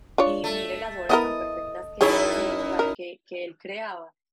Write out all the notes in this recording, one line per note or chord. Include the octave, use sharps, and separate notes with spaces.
D4 F4 C#5
A3
B3 E4 A#4 D#5
F#2 D#4 E4 G#4 C#5
A#4